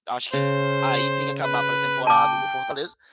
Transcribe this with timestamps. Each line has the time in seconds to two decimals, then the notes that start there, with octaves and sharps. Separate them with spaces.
0.33 C#3 C5
1.44 B4
2.07 G5 A5 D6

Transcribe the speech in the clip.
Acho que aí tem que acabar a temporada do Fortaleza.